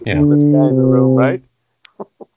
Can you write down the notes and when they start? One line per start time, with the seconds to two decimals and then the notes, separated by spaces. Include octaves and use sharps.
0.13 D3
0.70 C3